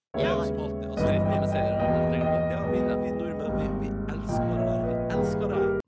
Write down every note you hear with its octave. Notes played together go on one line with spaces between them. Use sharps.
D#2 C#3 G#3 B3 C#5 E5
G1 G2 E3 B4 D#5
D#5 G5
D#5 G5
E2 B2 A#3 D#5 G5
D#5 G5
B1 B2 G#3 B3
G#1 G#2 G3 A#3
A#1 A#2 A#3 D#5 G5
C#5 E5
B4 D#5
G2 D#3 A#3 G#4 B4
G4 A#4